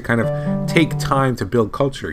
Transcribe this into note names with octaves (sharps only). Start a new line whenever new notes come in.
D3 D5
G3
G3
D3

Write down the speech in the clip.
kind of take time to build culture.